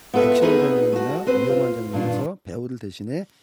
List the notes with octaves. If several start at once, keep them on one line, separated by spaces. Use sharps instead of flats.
B3 F4 A4 B4 E5
B3 C4 D#4 G#4 A4 B4
A3 F#4
C4 B4 C5
F4
G2 A#2 D#3 D4 F4